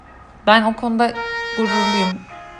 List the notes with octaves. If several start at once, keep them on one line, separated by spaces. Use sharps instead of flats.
A#4
A3 A#4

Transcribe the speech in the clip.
Ben o konuda gururluyum.